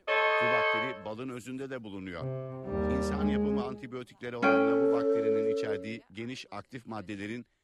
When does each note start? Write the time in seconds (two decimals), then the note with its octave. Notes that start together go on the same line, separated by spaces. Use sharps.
0.08 A4 C5 C#5 D#5
2.19 C3
2.66 D#2 G3
3.18 G#3
4.42 C#4 A4 G5